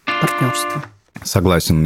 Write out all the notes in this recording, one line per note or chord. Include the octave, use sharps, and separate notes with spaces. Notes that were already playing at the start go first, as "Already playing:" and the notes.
D4 F4